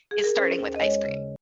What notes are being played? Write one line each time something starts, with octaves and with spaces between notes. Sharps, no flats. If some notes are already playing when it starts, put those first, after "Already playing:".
G#4
A#4
C#4 C5
D#2
D#5
G#3 C#5
C#3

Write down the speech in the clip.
is starting with ice cream